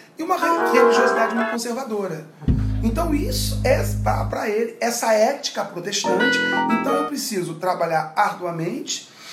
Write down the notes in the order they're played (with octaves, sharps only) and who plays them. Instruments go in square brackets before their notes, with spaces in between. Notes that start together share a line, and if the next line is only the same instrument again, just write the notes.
[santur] E4 B4
G#3 A#3 F#4 A#4
C4 C#4
B3 C4 G4
G#4 C#5 A#5
G#4 E5 F#5
[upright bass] G#1 G#2
[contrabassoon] F1 [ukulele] A#4 D5 A#5
[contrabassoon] F1 [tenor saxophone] B4
[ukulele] G4 A#5
[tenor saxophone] E4
[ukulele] A#4 F#5 [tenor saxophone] D#5